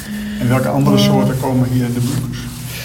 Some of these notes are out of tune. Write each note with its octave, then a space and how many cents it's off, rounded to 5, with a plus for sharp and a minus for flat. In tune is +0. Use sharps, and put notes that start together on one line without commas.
G#3 +15
G#3 -45